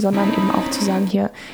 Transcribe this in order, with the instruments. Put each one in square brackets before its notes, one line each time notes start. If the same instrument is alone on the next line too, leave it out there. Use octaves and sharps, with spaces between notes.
[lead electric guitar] C4 C#4 [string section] D#4 A5 B5 [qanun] E4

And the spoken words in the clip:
sondern eben auch zu sagen, hier,